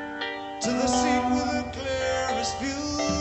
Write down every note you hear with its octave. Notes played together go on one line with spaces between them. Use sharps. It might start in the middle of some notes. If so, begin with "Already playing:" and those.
B3